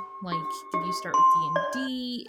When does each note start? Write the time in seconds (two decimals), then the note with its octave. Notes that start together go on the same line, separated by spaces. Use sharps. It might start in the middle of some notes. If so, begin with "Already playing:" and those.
Already playing: G4
0.32 G4
0.74 G4
1.14 C6
1.56 D5